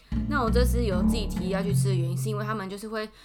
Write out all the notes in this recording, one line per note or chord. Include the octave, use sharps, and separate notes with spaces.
A#1 A3
B1
D1 A3
F3
C3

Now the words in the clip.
那我这次有自己提议要去吃的原因，是因为他们就是会